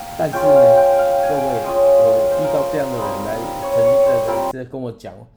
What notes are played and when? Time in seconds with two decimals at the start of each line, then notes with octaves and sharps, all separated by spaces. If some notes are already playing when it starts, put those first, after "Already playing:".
Already playing: A#3 F5 G5
0.33 G#3 C#4 F4 G5
0.56 F5
0.77 G5
0.99 F5
1.23 G#5
1.37 G5
1.51 F5
1.64 G#3 C#4 F4 D#5
2.31 C5
2.44 A#4
2.58 C5
2.97 G3 C4 D#4
3.62 C#5
3.85 C#5
4.06 C5
4.27 G3 C4 F4 A#4